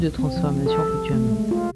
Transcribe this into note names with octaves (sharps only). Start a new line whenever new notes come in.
C4
F3
A4
A3
G#3
F4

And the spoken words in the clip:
de transformation que tu amènes.